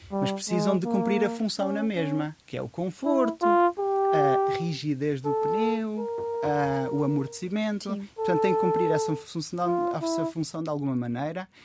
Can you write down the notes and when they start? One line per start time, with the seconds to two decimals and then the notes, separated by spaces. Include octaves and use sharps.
0.12 G3
0.49 G#3
0.85 A#3
1.59 C#4
1.96 C#4
3.05 E4
3.42 F4
3.79 G4
5.26 A4
5.99 A#4
8.19 A4
9.66 F4
10.02 E4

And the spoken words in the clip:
Mas precisam de cumprir a função na mesma, que é o conforto, a rigidez do pneu, a- o amortecimento. Sim. Portanto, tem que cumprir essa função, essa função de alguma maneira.